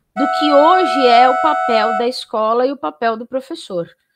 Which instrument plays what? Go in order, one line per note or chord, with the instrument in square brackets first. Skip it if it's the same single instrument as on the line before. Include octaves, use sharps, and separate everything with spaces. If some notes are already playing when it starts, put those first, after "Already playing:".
[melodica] E5 F#5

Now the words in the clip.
do que hoje é o papel da escola e o papel do professor.